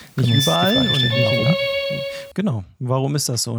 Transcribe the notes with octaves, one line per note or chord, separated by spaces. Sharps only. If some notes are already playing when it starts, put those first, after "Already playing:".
A6
C#5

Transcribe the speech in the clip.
Nicht überall und nicht warum? in. Genau, warum ist das so?